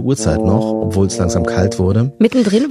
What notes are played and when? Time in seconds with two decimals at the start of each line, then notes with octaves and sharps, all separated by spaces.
0.19 A2
1.08 A#2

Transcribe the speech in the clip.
Uhrzeit noch, obwohl es langsam kalt wurde. Mittendrin